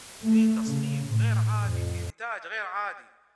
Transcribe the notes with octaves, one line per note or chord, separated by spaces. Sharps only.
A3
C#3
A2
F2